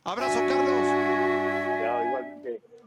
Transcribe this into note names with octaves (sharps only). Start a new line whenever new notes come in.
G2 D4 F#4 E5 G#5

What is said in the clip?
Abrazo, Carlos. Igualmente.